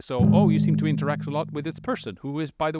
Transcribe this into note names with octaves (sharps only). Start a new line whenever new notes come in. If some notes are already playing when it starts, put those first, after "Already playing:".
A2 D#3 F#3 G#3